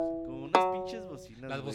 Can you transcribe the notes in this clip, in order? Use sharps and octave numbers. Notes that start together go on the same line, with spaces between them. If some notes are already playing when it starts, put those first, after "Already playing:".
Already playing: E3
F#3